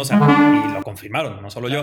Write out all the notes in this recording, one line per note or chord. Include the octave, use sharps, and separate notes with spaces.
G#3
D3
D4